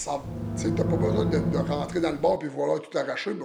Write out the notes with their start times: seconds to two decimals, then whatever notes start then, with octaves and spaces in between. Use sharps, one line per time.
0.21 A#1 D#2 G#2 E3 F3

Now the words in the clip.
Tu t'as pas besoin de, de rentrer dans le bar puis vouloir tout arracher, mais